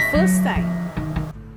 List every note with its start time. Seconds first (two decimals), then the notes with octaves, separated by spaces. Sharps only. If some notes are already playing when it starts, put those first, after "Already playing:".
Already playing: A#6 B6
0.14 F#3
0.56 F3
0.97 D#3
1.16 D#3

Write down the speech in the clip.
first time